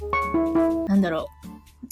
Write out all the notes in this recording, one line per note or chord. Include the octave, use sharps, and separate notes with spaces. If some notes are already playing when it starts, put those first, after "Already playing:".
Already playing: G#4
C#5 C#6
E4
E4